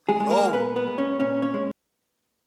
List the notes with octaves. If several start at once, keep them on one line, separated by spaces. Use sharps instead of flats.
G#3 G#4
G#3
A#3 A#4
A#2 B3 B4
B3 B4
G#3
C#4 C#5
A#2 C#4 C#5
C#4 C#5
G#3